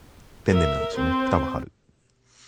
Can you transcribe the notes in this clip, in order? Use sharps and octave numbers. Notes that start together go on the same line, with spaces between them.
A#4 E5
C4 C5